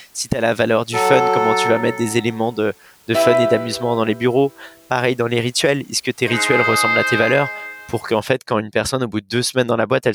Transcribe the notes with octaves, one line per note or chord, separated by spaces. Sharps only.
F#3 A4
E4 G4 B4 E5
G#3 D#4 C5